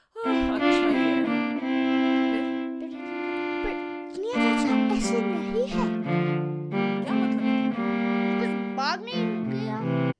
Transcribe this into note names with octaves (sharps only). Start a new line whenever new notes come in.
C4 E4
D4 F4
C4 E4
A#3 D4
C4 E4
D4 F4
A#3 D4
A3 C4
G3 A#3
F3 A3
D3 F3
G3 A#3
A3 C4
A3 C4
G3 A#3
F3 A3
C3
C3 E3